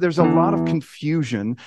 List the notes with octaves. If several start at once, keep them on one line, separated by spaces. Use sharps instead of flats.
E2 E3